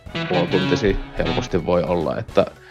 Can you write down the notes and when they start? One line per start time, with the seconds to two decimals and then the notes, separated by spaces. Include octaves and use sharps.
0.15 E3
0.33 D3
0.52 C#3
1.25 B2